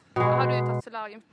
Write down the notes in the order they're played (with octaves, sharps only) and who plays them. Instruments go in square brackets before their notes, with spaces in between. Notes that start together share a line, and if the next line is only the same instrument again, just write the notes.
[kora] B2 G#3